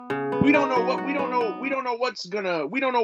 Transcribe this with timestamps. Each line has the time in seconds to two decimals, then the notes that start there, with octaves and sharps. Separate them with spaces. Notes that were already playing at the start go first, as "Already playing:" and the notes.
Already playing: B3
0.10 C#3
0.32 B3
0.54 D#4
0.76 F#3
0.98 F#4
1.19 B3
1.41 B3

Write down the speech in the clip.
we don't know what we don't know we don't know what's gonna we don't know